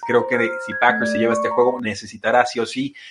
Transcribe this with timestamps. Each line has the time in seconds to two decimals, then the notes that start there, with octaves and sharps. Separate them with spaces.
0.03 A#5
0.20 C5
0.34 F6
0.72 G#6
0.89 A3
1.02 D5
1.31 C#6
1.51 A#5